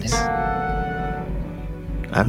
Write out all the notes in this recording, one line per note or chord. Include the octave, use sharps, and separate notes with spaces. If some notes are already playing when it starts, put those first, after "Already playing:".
C2 F2 A#3 A4 F#5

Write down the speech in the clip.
they things. I've